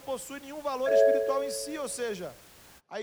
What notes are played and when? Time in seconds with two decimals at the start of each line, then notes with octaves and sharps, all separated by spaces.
0.86 A4 C#5 E5 G#6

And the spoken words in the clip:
possui nenhum valor espiritual em si, ou seja, a